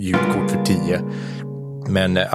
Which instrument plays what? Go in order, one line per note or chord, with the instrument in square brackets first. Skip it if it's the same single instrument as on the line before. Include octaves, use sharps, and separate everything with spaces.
[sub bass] C#3 [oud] G3 G#3 A#3 [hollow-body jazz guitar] B3 D4 F4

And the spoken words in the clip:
ljudkort för 10. Men eh,